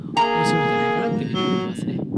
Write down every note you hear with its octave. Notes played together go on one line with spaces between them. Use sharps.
A#3 G#4 A#5
F#3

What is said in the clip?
面白いんじゃないかなっていうふうに思いますね。